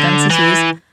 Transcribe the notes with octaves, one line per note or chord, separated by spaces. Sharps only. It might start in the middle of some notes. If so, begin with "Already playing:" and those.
Already playing: D3
E3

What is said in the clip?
Ganze so ist.